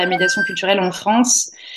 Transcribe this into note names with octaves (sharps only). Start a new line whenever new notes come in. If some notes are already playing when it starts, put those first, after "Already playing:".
G6
F#5
G6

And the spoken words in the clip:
la médiation culturelle en France.